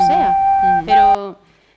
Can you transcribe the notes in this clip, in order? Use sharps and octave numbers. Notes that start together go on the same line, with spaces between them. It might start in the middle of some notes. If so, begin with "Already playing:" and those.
Already playing: G5
G5